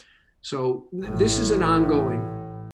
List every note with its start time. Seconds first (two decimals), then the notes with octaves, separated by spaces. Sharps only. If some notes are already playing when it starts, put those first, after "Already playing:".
1.02 A1 A2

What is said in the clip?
So this is an ongoing